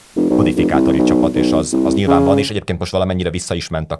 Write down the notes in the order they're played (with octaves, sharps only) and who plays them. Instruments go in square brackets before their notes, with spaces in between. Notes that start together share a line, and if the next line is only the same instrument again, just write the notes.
[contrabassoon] F1
B1
F1
C2
B1
B1
C2
C#3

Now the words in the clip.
kodifikátori csapat, és az, az nyilván van, és egyébként most valamennyire vissza is ment a